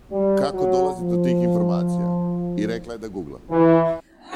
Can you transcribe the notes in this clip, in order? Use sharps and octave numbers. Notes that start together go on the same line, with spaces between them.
G3
F#3
F3
E3